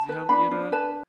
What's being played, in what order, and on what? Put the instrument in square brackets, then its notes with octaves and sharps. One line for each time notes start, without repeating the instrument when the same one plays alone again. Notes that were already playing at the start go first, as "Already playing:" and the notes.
Already playing: [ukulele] A5
B4
D4 B5
D4
B4 A5